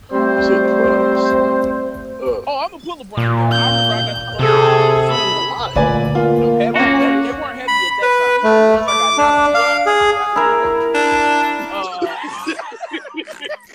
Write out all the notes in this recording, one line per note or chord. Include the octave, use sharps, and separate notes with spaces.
G3 A3 C4 C5
A#2
G6
C3 G#4 A4
B5
A#2 D3 A3 B4 D5 G#5
A#3 F4
A#3 C#4 F#4
B5
B4
A3
D6
D4
F5
G#4
E4 A#4
D4